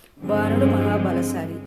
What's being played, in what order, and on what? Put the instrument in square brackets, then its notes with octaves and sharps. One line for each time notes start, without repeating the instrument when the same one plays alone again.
[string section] G2 D3 F3 G#3 C4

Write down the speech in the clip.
బాణుడు మహాబలశాలి.